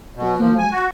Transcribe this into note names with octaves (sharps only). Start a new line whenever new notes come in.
B2
F3
G#5
F#4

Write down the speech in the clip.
嗯。